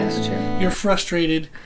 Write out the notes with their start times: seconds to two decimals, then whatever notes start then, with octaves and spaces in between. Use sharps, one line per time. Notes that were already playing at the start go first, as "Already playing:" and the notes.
Already playing: A2 E3 B3 D4 A4
0.16 A2
0.38 D4